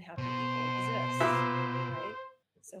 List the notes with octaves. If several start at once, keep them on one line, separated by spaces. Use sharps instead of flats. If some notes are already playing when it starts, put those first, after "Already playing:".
B2 C5
A#2 B3 E5